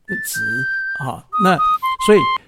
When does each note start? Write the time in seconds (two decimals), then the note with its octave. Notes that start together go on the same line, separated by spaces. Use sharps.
0.09 A6
0.34 G6
1.33 D#6
1.58 D#6
1.83 C6
1.99 C6
2.16 C6